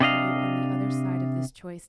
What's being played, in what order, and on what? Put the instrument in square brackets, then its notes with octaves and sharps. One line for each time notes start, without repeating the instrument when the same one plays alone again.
[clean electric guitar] C3 D4 D#5 F5